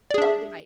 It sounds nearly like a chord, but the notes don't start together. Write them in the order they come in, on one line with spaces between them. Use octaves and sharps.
D5 G#4 D4 E5